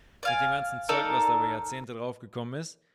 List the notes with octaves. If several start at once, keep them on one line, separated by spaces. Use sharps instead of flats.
D5 F5 G#5
D#4 A4 A#4 D5